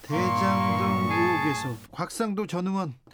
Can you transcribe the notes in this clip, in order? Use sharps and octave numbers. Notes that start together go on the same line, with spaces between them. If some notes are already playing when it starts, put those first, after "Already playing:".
G2 A#2 A#3 C6 C#6
G#4 A5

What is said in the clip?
대장동 의혹에서 곽상도 전 의원